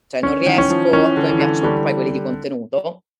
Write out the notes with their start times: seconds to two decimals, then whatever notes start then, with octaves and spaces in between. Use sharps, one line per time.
0.23 C#4
0.41 E3
0.46 D#3
0.58 C#4
0.70 F3
0.93 E3 C#4
1.17 D3
1.29 E3
1.40 D3
1.63 D3 G3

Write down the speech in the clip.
Cioè non riesco, come piacciono poi quelli di contenuto,